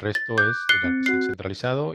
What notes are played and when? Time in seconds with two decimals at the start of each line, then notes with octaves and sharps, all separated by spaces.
0.15 A6
0.38 D6 F#6 G6
0.69 F#6 A6 C7 C#7 G7
0.84 C4
1.06 F#4 F#6 C7